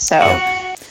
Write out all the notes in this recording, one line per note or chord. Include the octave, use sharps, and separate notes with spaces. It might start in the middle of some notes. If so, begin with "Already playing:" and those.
F#4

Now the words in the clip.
So,